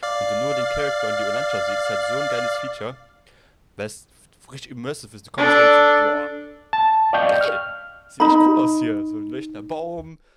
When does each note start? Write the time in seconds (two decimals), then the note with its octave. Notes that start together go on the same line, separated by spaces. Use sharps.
0.03 D5 F5
5.37 D4 A4
6.73 A5
7.13 D5 D#5 F5 G5 C#6 G6
7.41 F6
8.20 D#4 B5